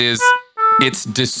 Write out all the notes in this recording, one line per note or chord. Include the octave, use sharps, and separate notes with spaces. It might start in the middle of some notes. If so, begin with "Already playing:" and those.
B4
A4